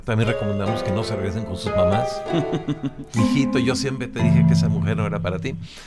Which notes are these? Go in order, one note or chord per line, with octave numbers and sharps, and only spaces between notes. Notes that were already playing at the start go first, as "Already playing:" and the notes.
G#3 C#5
F3 G3 B3
A3
G#3 G#4 D#5
G4
D3 E4 F#4
G#3 B3 C4 C5
G2 C#3 E3 A3